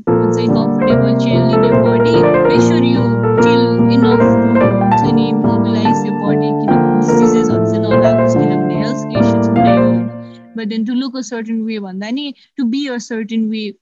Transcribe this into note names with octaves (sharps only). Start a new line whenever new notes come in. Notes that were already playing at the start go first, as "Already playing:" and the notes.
A#2 F3 A#3 A4
D3 G3 A#3
C5
C3 G3 A#3 A#4
C3 F3 A#3
A4
A#4
A#2 A3 C5
A#4
A#4
D3 F3 A3 A#4
D5
C5
A#4
A#2 F3 A#3
A#2 G3 A#3
A4
A#2 F3 A#3 A#4
A#2 G3 A#3
A4
A#4
A2 G3 A#3 C5
C5
A#2 G3 A#3 D5
D5
G5
A5
D3 G3 A#3
A2 G3 A#3
D3 G3 A#3 A5
D3 A3
D3 F3 A#3 G5
D3 F3 A#3 A#4
A4
A4
A2 F3 A3
A#2 A3 C5
E5
C5
D3 F3 A3
D3 A3
A2 G3 A#3 D5
A#2 F3 A#3 F5
D5
C5